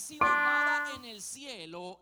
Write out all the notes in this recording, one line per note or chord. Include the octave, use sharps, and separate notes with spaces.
D4 C6 D6 D7